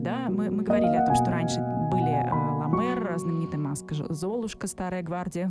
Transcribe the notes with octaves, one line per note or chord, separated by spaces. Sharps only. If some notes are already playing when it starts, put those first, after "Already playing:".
Already playing: B2 A#3
F#3
A#3 D#5
F5
F#5
B2 G#5
B2
B2 G#5
F#5
G#5
A#3 B5
F#3 C#6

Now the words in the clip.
да, мы, мы говорили о том, что раньше были э, Ламер, знаменитая маска Золушка, Старая гвардия,